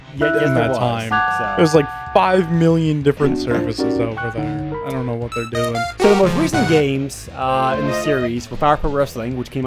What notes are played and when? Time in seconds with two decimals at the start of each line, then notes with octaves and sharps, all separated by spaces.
0.21 E4 E5 E6 F#6
1.11 F#5 A5 D6 F#6 G#6 F7
3.21 B3 D4 F#4
3.51 D4 F4 C5
3.78 C#4 D#4 F#4 G4 A#4 D5
4.17 G5 C#6 F#6
4.37 D3 D#4 C#5 F#5
4.72 A#4 B5
5.32 E6
5.55 D#5
5.75 F5
6.00 F#4 G4 A#4
6.23 C#2 F3
6.53 C2 G#2 F#5
7.48 A3 F4 C5
7.88 D#5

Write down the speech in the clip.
yeah, yes, in that was. time. So, There's like five million different services over there. I don't know what they're doing. So the most recent games uh, in the series were Fire Pro Wrestling, which came